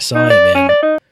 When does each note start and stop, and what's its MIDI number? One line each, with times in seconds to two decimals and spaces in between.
0.15 0.27 63
0.30 0.54 74
0.55 0.64 61
0.69 0.79 74
0.82 0.96 63